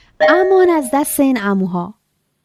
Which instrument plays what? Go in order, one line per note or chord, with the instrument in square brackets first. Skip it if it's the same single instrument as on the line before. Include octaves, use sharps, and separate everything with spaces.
[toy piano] D#5 E5 G5